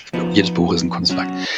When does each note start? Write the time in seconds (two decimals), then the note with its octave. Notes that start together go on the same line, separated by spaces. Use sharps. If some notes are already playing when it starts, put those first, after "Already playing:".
0.13 F3 B3 D#4
1.09 F#3 C#4 F#4